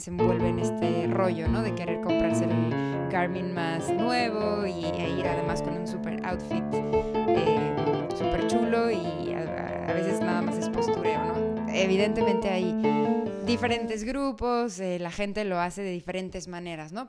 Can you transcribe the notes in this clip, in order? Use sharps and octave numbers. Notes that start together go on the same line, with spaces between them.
A#2 A4
A#4
A#2 A4
A3
A#2 F4
A#2
A3
A#2
F3
A3
A3 E4
A#2
A#2
C#3
F2
C#3
G3
C#3
F2 G4
F4
F2 E4
G3
F2
F2
F2
C#3
E4
D3 D4
D2
A3
D2
D2
D2
D2 E4
D3 A4
A3 A4
D2 A4
F4
D2 G4
A4
D3
E3 G4
A4
G4
F2
G4
E3 F4
A3 E4
F4
F2
F2
E4
F2 F4
F2
F2
F2
E3
A3
E4
E3 D4
C#4
D4
A3
E4
E2 A#4
A4
A3 G4
A4
E2
A3
E2
E2
A3
A3 A#4
A3
A3
D3 A4
A#3
G3
G2
A#3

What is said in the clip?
se envuelve en este rollo, ¿no? De querer comprarse el Garmin más nuevo y, e ir además con un super outfit eh, súper chulo y a, veces nada más es postureo, ¿no? Evidentemente hay diferentes grupos, eh, la gente lo hace de diferentes maneras, ¿no?